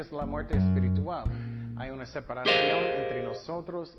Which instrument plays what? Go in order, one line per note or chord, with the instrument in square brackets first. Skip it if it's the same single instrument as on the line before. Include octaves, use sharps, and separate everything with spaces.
[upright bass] F#1
F#2
A#2
[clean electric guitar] G4 G#4 A#4 C5 D#5 F5